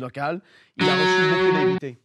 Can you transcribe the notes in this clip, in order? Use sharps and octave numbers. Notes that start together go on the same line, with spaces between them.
F#3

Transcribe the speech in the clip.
locale, il a reçu beaucoup d'invités.